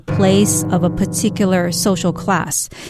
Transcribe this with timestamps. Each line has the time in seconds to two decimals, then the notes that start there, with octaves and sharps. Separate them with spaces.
0.08 G1 G#2 B2 F3 D#7